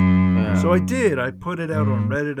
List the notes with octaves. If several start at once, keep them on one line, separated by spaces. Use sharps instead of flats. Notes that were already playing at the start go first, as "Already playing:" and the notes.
Already playing: F#2
F#2
G#2